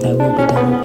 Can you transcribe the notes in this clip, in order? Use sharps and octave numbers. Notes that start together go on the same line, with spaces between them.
D4
C#4
B3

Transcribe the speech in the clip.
thy will be done on